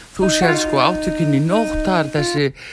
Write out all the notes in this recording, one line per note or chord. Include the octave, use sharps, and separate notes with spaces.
D#4
F#4
F4
D#4
D#4
F4